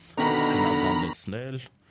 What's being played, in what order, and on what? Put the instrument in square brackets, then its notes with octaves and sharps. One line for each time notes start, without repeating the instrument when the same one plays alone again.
[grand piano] B2 D#3 [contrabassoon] D3 [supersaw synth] A#5 B5